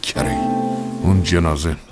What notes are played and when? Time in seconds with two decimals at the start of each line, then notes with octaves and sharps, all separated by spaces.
0.15 C3 A3 D4 C5 G5
0.36 B3 D#4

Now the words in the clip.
کری. اون جنازه.